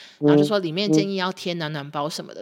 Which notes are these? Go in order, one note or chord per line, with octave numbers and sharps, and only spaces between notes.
D3
D#3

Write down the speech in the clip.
然后就说里面建议要贴暖暖包什么的。